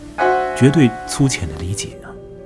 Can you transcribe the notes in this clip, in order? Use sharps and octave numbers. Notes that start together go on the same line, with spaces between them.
F#4 C5 E5 F#5 G#5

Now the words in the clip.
绝对粗浅的理解啊，